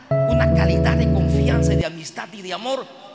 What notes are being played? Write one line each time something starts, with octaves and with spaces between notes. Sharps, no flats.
C#3 E5
D#2
E3
C#3
D#2
D#2
C#3
E3